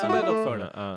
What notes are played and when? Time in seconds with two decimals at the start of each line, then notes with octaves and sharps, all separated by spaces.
0.03 E4
0.09 F#4
0.16 A3
0.22 E4
0.29 A3